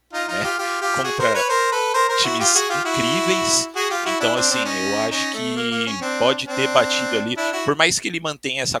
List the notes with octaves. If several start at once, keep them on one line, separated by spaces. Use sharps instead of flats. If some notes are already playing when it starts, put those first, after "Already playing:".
D#4 F4
D#4 F4
F4 G4
F4 G4
F4 G4
F#4 G#4
A#4 C5
B4 C#5
A#4 C5
A4 B4
A#4 C5
A#4 C5
E4 F#4
F4 G4
F#4 G#4
F4 G4
E4 F#4
F#4 G#4
F4 G4
E4 F#4
D4 E4
C4 D4
C4 D4
C#4 D#4
C#4 D#4
A3
A#3
A#3
C#4
C4 D4
C4 D4
D4 E4
E4 F#4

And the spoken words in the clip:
né, contra times incríveis. Então, assim, eu acho que pode ter batido ali, por mais que ele mantenha essa